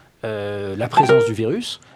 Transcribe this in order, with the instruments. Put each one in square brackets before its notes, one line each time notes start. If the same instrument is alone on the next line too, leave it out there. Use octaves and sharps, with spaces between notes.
[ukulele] A5
G5
A#4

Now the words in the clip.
euh, la présence du virus.